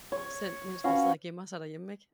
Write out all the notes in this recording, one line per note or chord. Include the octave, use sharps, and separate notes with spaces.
C#5
C#4 F#4 B4 F5